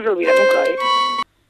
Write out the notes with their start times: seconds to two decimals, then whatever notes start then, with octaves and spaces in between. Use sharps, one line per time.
0.24 C5
0.79 B5 C#6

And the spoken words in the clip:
se olvida nunca, ¿eh?